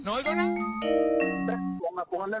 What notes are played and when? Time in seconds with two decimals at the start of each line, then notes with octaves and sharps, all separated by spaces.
0.24 G#3 F4 F5
0.56 A3 D#6
0.82 D#4 E4 A#4 D5 D#5 F5
1.20 F#3 C#4